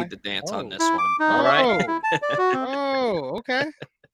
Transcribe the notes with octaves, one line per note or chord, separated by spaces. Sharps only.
E4
D6
D#4
E5
F5
E4
A5
D5
F#4
C4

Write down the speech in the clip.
lead the dance on Oh, this one. All right. oh, oh, okay.